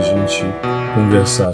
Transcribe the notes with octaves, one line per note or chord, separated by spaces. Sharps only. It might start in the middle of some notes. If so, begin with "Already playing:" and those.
Already playing: E3 B3 F#4 D5
E3
E3
B2
B2
B2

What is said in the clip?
gente conversar